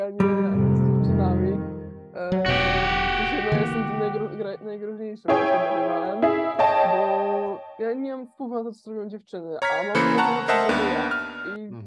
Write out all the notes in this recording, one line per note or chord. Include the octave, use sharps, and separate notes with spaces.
G3
F2 G#2 C3
F2 D#3
F#3
E1 B2 F#4 G4
D3 E3 A#3
E4 G#4 C#5 G5 G#5
E4 G#4 E5
C#5 D#5 G5 A5
C#5 A#5 F6 G#6 B6
C#3 E3 A#3 C5 B5 C#7
F#5 A5 A#5 C#6 F#6
A#4 C5 D#5 E5 F#5 A5
D#2 B3 D4
F6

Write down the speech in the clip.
a nie, a nie z dziewczynami. To się, no, jestem tym najgro, najgroźniejszym dla siebie rywalem, bo ja nie mam wpływu na to, co zrobią dziewczyny, a mam wpływ na to, co zrobię ja. I mhm.